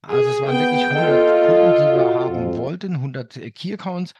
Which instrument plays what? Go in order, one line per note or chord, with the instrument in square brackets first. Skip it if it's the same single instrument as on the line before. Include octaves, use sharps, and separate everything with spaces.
[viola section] G#4
[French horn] B3 [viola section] G5
[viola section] F4 A4 [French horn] D#5
[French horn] F#4
F2